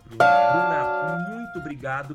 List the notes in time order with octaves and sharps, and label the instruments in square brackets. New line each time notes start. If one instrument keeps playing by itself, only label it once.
[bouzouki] F#3 D4 [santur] F5